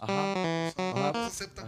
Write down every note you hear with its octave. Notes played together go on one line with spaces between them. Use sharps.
G3
F#3
E3
F#3
G3
A#3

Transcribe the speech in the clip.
Ajá. O sea, no se aceptan